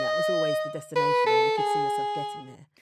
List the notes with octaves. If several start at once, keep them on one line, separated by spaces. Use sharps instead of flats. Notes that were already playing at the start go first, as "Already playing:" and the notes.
Already playing: D#5
B4
A4
G#4